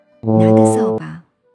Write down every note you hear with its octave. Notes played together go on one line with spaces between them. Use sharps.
A2